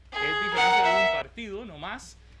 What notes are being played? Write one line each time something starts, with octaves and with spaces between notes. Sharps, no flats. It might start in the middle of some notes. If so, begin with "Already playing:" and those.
G#4
A#4 F#5
E5